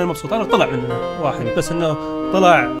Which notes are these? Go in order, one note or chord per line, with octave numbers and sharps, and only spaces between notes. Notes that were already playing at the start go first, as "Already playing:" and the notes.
Already playing: A4
C3
A#4
C3 A4
A#4
F3
C5
D#3 C5
C5
D#3
D#4
D#3
C3
C3